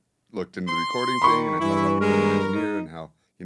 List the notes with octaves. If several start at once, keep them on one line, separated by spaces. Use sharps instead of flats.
C6
D#3 B5 C#6
G2 E3 E4
G#3 A#4
D#4